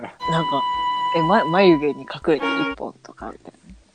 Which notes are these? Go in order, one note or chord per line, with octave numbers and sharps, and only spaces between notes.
B5
C#4 A#4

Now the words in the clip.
なんかえ、ま、眉毛に隠れて一本とかみたい